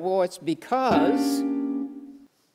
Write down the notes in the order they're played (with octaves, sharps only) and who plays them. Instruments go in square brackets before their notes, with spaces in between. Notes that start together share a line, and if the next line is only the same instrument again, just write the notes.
[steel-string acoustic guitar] A#3 C#4 D4 G4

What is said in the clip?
Well, it's because